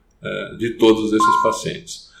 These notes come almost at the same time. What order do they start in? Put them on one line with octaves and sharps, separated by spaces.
C6 F6 B5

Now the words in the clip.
é, de todos esses pacientes.